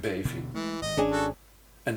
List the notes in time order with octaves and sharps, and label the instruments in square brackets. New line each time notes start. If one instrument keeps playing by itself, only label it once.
[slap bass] B2 D3 E3
[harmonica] E3 [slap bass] G#3 A3
[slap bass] G#1 G2 [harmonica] D#5
[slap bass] G#1 [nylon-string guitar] C#4 D4 G#4
[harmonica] F#4 A4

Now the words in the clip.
beving. En